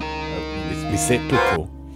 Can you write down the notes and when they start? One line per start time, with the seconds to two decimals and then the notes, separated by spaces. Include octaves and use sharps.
0.01 D#4 A#4
0.84 F5
1.33 A#2 F4 F#4 B4 C5 F5